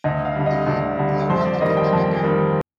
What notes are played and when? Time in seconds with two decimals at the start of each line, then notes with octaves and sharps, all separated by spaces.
0.04 D2 D#5
0.25 F5
0.36 D3 G3
0.46 D#5
0.67 D2 D5
0.98 D3 G3
1.30 F2 C5
1.45 D5
1.61 D#3 G3 A#3 D#5
1.77 G5
1.93 F2
2.23 D#3 G3 A#3